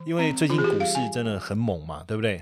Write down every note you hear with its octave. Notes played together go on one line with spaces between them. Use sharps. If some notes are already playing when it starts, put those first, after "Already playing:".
Already playing: E3
C4
E3 F4
G#4
G4
G3 F5
G#5